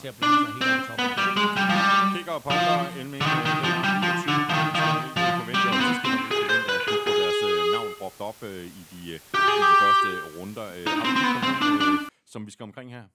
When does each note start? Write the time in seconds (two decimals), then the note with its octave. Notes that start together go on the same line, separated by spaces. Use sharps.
0.23 D4
0.61 C4
0.99 B3
1.18 G3
1.37 G#3
1.57 G3
1.69 F3
1.75 G3
2.51 F3
3.21 D3
3.26 D#3
3.45 D#3
3.64 F3
3.84 G3
4.03 F3
4.28 D3
4.49 F3
4.53 D#3
4.75 F3
4.79 D#3
5.17 F3
5.54 G3
5.72 C4
5.81 B3
6.05 C4
6.31 G#4
6.49 C5
6.69 B4
6.88 G#4
7.07 G#4
9.34 G4
9.48 G#4
9.62 G4
10.87 D#4
11.05 C4
11.16 C4
11.23 B3
11.43 C4
11.62 D4
11.81 D4